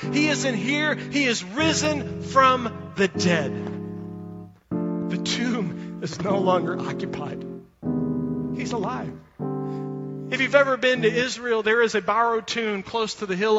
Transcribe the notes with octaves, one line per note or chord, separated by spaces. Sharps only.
D3 G3 B3
F#2 C#3 E3
G#2 F3 G#3
F3 A3 D4
C3 F3 A3 C#4 F4
E2 C3 D#3 G#3 B3
D3 G3 C4
E3 A3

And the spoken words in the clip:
He isn't here, he is risen from the dead. The tomb is no longer occupied. He's alive. If you've ever been to Israel, there is a borrowed tomb close to the hill